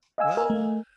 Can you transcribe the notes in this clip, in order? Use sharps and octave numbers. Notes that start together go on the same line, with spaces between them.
D#5 F5 G#5 E6
A#4 G#5
A3